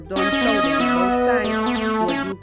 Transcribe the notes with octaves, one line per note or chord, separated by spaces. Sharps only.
C#4 D#5
C#4
B3
C#4
C#4
B3 E5
D#5
A3
B3
A3
C#4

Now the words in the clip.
don't show them both sides, where you